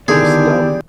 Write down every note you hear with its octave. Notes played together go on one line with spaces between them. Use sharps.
D3 D#3 B3 E4 G4 G#4 D5